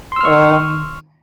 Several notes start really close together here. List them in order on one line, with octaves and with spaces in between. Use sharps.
C6 E6 F6 C#6